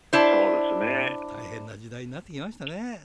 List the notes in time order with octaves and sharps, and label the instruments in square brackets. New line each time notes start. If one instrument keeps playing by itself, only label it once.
[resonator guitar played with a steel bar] D4 E4 C5